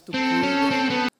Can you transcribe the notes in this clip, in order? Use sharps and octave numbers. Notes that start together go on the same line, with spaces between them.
C4 A4
C#4
C4
B3